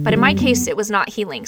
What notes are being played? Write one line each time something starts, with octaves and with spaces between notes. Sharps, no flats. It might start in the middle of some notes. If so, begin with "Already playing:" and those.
Already playing: D3
F#3
G3
F#2
B3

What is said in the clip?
But in my case, it was not healing.